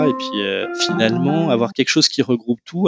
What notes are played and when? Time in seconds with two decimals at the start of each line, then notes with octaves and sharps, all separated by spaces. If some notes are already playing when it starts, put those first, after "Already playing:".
Already playing: C4
0.63 F4
0.80 F4
0.89 F3
0.97 G3
1.13 F3
1.28 G3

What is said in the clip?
Et puis finalement, avoir quelque chose qui regroupe tout.